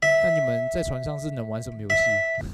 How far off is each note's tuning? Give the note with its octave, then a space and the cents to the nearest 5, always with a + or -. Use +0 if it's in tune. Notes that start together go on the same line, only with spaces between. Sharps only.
E5 -10
E5 -5